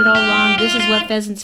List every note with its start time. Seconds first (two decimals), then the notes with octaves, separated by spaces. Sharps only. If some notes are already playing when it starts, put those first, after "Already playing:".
Already playing: F6
0.15 G4
0.58 F4
0.80 F4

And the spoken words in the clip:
it all wrong, this is what Pheasants